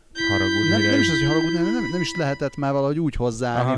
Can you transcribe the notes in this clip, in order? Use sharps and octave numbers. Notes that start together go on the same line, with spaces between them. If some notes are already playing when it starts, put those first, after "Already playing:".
E4 G6 B6
B5